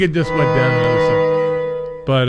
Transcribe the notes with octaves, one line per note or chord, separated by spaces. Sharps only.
D#3 B4